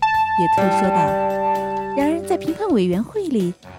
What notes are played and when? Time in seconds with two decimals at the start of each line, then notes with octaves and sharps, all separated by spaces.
0.02 A5
0.57 G3